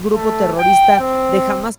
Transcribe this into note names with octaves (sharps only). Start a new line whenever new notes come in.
A3
G5
C4